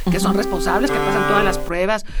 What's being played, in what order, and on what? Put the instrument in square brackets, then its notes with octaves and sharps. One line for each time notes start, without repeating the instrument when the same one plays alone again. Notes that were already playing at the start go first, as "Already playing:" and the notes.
[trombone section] C4 G4
[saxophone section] D3